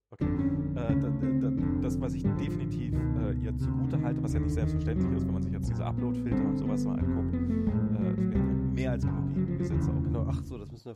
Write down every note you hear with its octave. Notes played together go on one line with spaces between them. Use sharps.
G1 F2 D3 D4
C#4
D2 C#3 C#4
C4
F1 F2 D3
A1 G2 D3 G3
F3
F3
C#2 B2 D#3
D2 C3
D3
D#3
F1 D#2 D3
D#3
F1 F2 C3 F#3
A#1 A#2
B3
G1 G2 D3 C4
B3
F1 F2 C3
B3
A3
A#1 A2 G#3
F#3
F#3
C#2 C3 G3
G1 F#2 C#3
F#3
F3
F3
E1 D2 C#3 E3